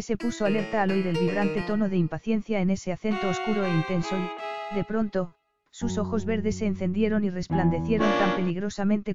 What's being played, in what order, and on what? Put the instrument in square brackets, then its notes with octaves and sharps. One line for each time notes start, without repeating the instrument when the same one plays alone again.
[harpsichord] E4
D#3
A2
E3
A#4
G2
D#3
F3
[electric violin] F#4 F5
G4 C5
E4 G#4
G#4 E5
[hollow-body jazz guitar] F#2
E2 E3 G#5
[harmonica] A#3 C#4 D4 [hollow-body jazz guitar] F4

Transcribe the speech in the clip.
se puso alerta al oír el vibrante tono de impaciencia en ese acento oscuro e intenso y, de pronto, sus ojos verdes se encendieron y resplandecieron tan peligrosamente